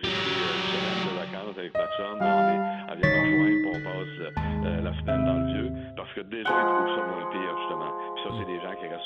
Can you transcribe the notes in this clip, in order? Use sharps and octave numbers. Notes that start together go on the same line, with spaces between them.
F#3 G4
D#5
G3 F5 A5
D3 D#3 G3 D#4 C#5 A6 B6
D3 F#6
D#2 G#2 G#3 A5
C3 E5
F3 G#3 F#5